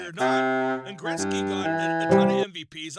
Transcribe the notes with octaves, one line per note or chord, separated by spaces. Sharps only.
C3
E3
G2
E3
C3 G3